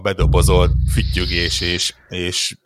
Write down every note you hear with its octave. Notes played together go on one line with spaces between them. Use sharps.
F1 B1 D3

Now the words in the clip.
bedobozolt füttyögés és, és